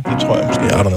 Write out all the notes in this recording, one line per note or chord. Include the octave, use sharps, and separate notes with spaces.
C#2 B2 F#3
D#4
D#4
C#2 B2 F#3
A#3